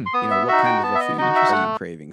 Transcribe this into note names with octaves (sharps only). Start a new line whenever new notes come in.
C6
B3 D#6
E5
D#4 F#4 E5
G5
B3 A5
E5
D#5
D#4 F#4 D#5
E5
A3 F#5